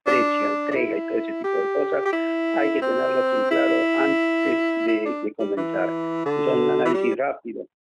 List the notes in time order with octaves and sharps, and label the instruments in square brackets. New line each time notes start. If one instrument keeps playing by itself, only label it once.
[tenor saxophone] D4
D4
E4
G4
G4
E4
C4
E4
E4
D4
G3
E3
D3
E3
G3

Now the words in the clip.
precio, entrega y todo ese tipo de cosas, hay que tenerlos en claro antes de, comenzar. Eso es un análisis rápido.